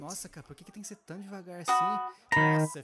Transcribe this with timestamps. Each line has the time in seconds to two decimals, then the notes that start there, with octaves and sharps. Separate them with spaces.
1.68 F#4 B5 D#6
2.32 D#3 A#5 B5